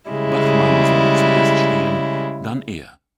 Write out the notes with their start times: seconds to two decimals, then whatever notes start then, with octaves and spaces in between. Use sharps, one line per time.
0.10 C#3 G3 G#3 E4